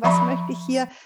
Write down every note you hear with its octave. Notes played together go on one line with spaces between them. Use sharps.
F3 E5 A#5 B5 C#6